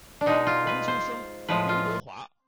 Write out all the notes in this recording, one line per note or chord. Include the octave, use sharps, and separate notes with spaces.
D4
B2 G#3 D#4
F4
B4
C5
A2 F3 G#3 B4
F4